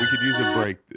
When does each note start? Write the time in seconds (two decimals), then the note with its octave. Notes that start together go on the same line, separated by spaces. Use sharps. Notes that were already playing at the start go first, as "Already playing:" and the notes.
Already playing: F#6 A6
0.32 D#4 F#4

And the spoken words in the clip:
we could use a break.